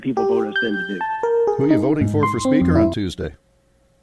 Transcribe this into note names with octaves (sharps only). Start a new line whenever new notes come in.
G4
G6
A5
A#4
G#4
D#4
G#2
C6
C4
F2
E4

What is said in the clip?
people voted us in to do. Who are you voting for for Speaker on Tuesday?